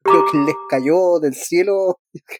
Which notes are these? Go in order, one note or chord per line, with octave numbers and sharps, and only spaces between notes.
G4 A#5 D6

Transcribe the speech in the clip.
Creo que les cayó del cielo,